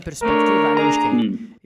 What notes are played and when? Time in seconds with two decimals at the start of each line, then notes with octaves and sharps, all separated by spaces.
0.22 A3 D4 A#4 C#5
0.77 D4 G#4 A#5